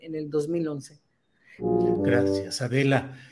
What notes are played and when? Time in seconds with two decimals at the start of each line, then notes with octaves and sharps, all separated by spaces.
1.60 A#1 F#3 F4 G#4
1.96 G2 D4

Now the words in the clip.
en el 2011. Gracias, Adela.